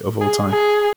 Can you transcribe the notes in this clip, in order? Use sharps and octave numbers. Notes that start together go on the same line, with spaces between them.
G#4
G#4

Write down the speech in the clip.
of all time?